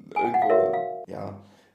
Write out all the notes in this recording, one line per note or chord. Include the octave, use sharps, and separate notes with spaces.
G#5
G5
F#5
F5
F#4 A#4 C#5 E5
F5